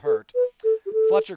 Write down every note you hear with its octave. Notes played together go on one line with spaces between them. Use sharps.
A4
B4
A4
G4
A4